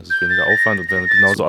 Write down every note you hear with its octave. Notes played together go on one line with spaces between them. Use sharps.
G6
A6
A#6
A#6
A6